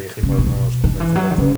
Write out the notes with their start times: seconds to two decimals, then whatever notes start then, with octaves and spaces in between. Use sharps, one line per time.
0.23 C#3
0.31 B2
0.38 A2
0.46 B2
0.84 D#3
1.00 E3
1.15 F#3
1.30 D#3
1.38 C#3